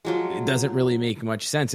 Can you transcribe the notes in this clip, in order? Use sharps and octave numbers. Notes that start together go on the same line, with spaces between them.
F3 F#3 G#3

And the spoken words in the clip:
It doesn't really make much sense.